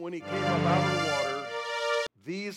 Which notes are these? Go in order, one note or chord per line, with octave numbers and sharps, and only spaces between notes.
G2 D3 F3 D5 F5
D5 F5
A#4 D5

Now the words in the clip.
when he came up out of the water, these